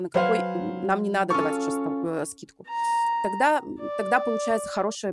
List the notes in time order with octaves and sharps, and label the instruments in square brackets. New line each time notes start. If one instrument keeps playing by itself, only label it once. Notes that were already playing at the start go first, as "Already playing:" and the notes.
[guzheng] F#3 G#5 [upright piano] B4 C5 F5
[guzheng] C#4 F4 A4 [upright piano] C#6
[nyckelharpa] A#5
D5